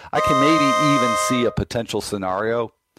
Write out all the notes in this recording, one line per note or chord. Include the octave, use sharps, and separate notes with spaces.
C5 D#5